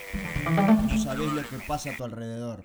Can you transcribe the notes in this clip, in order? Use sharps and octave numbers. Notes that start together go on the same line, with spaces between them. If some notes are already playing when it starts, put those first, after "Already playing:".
G3
D3
D3
E3
G3
A3
A3
A3